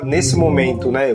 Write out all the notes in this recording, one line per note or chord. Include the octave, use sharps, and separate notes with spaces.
C3
F#2
C3
F#2
F3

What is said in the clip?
nesse momento, né,